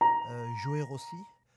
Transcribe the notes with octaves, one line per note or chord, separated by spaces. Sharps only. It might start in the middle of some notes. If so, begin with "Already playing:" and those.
A#5